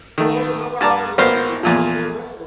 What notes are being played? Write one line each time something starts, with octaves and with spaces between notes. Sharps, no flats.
D#3 A3
G2 A5 A#5 D6
G#1 A#3 B3 C5 F5
E2 A#2 F3